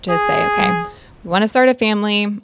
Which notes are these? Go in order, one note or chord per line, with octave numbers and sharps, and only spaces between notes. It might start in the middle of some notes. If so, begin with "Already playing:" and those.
G#4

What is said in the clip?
to say, okay, we want to start a family.